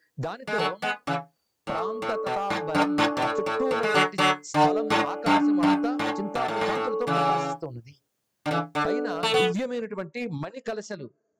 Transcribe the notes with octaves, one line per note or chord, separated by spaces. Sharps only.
G#3
F#3 A3
G#3 B3
C#3 E3
A2
A2
B2
G#2
F#2
G#2
B2
A2
A2
A2
G#3
D3 F#3
D3 F#3
D3
G#2
F#2
F#2
G#2
B2
A2
G#2
A2
C#3 E3
D3
C#3 E3
D3
A3
B3